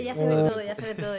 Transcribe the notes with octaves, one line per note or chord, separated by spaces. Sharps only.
D#3